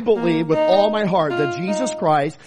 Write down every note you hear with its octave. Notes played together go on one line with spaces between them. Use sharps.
A#3
D#4
F4
D#4